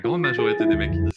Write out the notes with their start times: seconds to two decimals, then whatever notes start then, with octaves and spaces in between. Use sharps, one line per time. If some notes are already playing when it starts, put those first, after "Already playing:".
0.04 F4
0.24 A6
0.39 G#4
0.60 E4
0.73 D2
0.90 F2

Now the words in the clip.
grande majorité des mecs qui disent